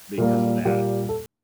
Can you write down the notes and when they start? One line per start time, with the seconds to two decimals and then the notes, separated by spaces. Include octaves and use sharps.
0.18 A#2 G3 A#3
0.65 A#2 G3 A#3 G4
1.09 A4